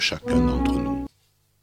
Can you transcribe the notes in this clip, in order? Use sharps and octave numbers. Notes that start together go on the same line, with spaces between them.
B1 B2 B3
C#4